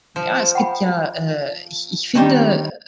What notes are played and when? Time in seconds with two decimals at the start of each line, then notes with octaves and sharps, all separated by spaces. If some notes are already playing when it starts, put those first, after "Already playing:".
0.16 F3
0.55 F#5 G5 B5
2.15 D#3 G3 D4 G4 G5